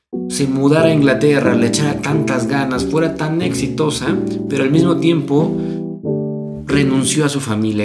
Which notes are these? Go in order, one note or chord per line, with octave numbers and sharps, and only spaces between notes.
F#3 B3 F#4
B2 A3 E4 G4
A2 G3 D4
B2 A3 E4 G4
F#3 C#4 G4
B2 A3 C#4
A2 G3 D4 F#4
C#3 F#3 C#4 E4 G4
E3 G3 B3
D3 A3 D4 G4
F#3 A3 D4 G4